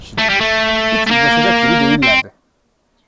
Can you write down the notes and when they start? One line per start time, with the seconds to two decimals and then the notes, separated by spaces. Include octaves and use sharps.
0.18 A3
0.29 G3
0.41 A3
1.06 A3
1.11 A#3
2.03 C4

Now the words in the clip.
şiddeti. Hiç uzlaşacak gibi değillerdi.